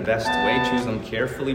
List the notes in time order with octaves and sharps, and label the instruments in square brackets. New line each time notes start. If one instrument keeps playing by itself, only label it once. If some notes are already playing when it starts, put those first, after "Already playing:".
[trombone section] B3 [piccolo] A5